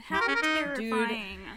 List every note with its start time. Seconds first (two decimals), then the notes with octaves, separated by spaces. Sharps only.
0.13 G4
0.21 A#4
0.28 C#4
0.35 A#4
0.43 D#4